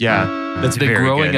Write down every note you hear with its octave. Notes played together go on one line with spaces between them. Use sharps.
A2 E3 C#4 E4
F#2 E3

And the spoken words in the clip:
Yeah. That's the very growing good.